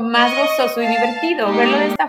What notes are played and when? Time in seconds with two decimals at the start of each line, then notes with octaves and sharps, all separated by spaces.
0.17 D#5 C#6
0.82 F5 A5
1.44 G#3 A#3 D#4 G4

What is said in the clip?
más gozoso y divertido verlo de esta